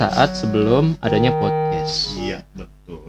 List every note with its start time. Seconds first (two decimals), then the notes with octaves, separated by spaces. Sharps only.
0.05 F#3
1.04 D#3
2.04 C#3
2.16 A#2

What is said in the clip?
saat sebelum adanya podcast. Iya betul.